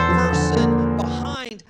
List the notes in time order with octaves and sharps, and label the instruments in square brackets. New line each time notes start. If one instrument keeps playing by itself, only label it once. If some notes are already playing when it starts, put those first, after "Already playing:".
Already playing: [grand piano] E2 [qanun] A4 C5
[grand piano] F3
D3
A#3